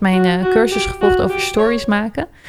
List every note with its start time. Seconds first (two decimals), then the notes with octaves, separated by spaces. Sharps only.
0.13 F#4
0.43 F#4
0.72 G4
1.01 F#4
1.30 G4
1.59 C#5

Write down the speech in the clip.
mijn uh, cursus gevolgd over stories maken.